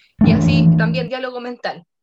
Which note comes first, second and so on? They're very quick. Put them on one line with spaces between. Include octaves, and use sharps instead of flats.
A3 D4 E3